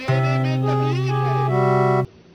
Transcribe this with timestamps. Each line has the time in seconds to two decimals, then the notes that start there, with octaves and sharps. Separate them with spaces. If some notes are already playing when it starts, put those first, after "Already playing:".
0.08 C3 E5
0.62 G#4
1.09 G4 G#4 G#5
1.48 G3 F#4 E5